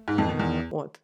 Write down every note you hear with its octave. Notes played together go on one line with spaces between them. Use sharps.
G#2
F2
B2
E2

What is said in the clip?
Е, от.